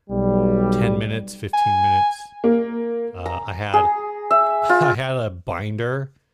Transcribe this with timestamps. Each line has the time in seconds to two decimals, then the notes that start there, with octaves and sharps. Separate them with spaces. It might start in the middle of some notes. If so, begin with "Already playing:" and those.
0.10 B1 G3
1.54 G#5
2.44 A#3
3.26 A#5
3.74 G#4
4.31 E5
4.69 F4